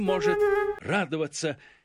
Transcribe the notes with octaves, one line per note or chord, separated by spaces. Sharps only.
G#4
G#4
G#4
G4
G#4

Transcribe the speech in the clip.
может радоваться